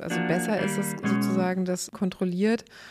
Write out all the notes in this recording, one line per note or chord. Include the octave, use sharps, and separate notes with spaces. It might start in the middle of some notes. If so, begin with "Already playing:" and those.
F3 A#3 D4 F#4
D#3 G3 A#3
B2 G#3 C#4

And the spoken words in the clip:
Also besser ist es sozusagen, das kontrolliert